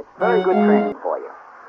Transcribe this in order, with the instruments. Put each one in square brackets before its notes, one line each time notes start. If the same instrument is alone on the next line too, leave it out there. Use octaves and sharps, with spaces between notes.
[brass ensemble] F#3 [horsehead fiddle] F#5
[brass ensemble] G#3 [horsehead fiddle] F5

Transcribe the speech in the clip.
It's very good training for you.